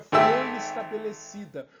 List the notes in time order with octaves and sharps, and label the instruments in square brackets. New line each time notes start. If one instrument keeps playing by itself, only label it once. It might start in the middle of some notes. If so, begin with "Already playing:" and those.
[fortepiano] G#1 A3 G4 G#4 E5 E6